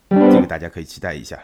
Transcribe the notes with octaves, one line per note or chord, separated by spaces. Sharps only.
G3 B3 C4 D4